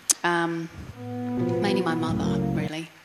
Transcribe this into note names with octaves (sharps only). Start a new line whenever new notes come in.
A2 B3
B2 F3
C#2 F#2 A2 C#3 F#3 A#3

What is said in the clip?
um, mainly my mother, really.